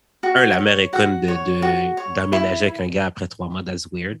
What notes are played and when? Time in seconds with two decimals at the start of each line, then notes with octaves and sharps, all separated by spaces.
0.23 F#4
0.58 C#5
0.93 F#4 F#5
1.28 C#5
1.62 F#4
1.97 C#5
2.33 E4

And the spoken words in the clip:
un, la mère est conne de, avec un gars après trois mois, that's weird.